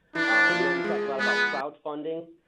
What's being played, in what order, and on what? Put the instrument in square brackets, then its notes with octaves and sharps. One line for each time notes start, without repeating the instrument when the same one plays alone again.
[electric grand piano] E3 E4 [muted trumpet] D4
[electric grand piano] F3 F4
G#3 G#4
[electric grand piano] G#3 G#4 [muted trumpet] B3